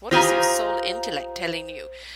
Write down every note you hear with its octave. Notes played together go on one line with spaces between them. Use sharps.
F4 G4 C5 G#5 A#5 D#6 A#6